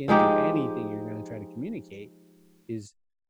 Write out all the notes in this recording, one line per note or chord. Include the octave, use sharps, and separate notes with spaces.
F3 G#3 D#4 G4